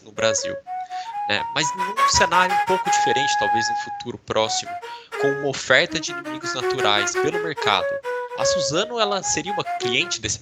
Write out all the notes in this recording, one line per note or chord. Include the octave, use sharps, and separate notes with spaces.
C#5
B4
C#5
F#5
F#5
A#5
G#5
A#5
B5
B5
C#6
B5
A#5
G#5
A#5
G#5
F#5
F5
A#4
A#4
G#4
D#4
F4
D#4
F4
F#4
F#4
F4
F#4
G#4
A#4
G#4
A#4
C#5
B4
B4
C#5
D#5
F#5
G#5
G#5
F5
F#4
F4